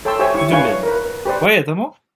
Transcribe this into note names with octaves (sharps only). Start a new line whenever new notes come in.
A4 C#5 G5 A5 C6 E6
G4 C5 C#5 E5 G#5 E6
E4 C#6
D4 B4 C#5 F5 G#5 C#6
A#4 B4
G4 B4 C5 D5